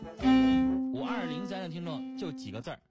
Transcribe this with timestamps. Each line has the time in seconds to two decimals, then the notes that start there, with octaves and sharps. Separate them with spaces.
0.22 C4
1.03 B3
1.83 C4